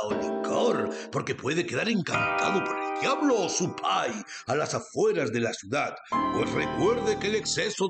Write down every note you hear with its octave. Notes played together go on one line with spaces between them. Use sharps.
A3 C#4 D#4 E4 G4 A#4
D#4 G4 B4 D#5 F5
D#1 C3 A#3 C#4 D#4 G5 B5 C6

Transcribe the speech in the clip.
o licor, porque puede quedar encantado por el diablo o su pai a las afueras de la ciudad. Pues recuerde que el exceso